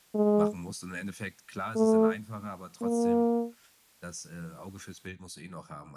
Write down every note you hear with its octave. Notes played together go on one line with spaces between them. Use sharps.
G#3
A3
A#3